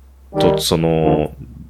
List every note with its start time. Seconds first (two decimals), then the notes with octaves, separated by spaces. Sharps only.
0.34 D#3 G3
1.04 D3 F3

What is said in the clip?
と、その、